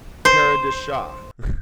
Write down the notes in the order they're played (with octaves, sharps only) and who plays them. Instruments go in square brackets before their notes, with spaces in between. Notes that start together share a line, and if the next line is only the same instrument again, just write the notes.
[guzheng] C5